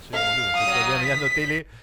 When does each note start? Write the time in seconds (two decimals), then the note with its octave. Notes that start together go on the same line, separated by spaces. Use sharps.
0.13 F5
0.57 D#6
1.02 B6